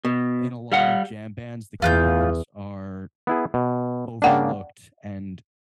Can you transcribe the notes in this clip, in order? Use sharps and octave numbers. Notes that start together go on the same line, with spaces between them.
B2
G3 F5 F#5
E2 F4 F#6 G6
B3 E4 G#4
B2
C#3 A#3 D4 D5 F#5 G5